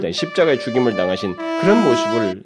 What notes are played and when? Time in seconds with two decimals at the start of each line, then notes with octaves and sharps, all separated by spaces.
0.19 D5
1.39 E4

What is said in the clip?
당 십자가에 죽임을 당하신 그런 모습을